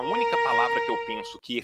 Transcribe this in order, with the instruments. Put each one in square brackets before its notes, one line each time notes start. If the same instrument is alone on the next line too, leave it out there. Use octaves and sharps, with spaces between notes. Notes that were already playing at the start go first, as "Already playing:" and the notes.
Already playing: [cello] A#4